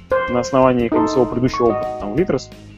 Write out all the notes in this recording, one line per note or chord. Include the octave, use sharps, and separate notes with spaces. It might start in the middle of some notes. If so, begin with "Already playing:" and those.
C5
D#4 A4 C6
C#6
F#4 D#5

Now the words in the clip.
на основании как бы своего предыдущего опыта там в Литрес,